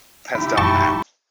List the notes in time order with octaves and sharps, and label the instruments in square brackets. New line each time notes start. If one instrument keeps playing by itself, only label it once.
[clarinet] D#4 [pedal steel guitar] E4 G4
[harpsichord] A5 C#6